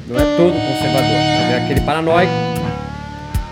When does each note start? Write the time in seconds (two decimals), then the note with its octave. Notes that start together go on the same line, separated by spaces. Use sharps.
0.15 D4
0.47 D#4 F#5
0.80 D1
1.39 A#2 F3
2.10 A#2 E3 B3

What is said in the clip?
Não é todo conservador, mas é aquele paranoico